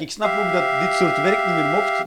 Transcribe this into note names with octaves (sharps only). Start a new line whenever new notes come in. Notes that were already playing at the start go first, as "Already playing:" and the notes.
G4 E5 F5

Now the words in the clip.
Ik snap ook dat dit soort werk niet meer mocht.